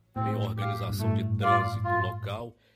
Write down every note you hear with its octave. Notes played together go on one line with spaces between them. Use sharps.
A2 C4
G4 F5
G2
A2 A3
F4 D5 F5
F4